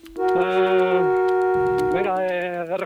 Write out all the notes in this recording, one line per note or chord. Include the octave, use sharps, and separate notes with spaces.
F#4 A#4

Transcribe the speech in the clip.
Eh, venga, eh,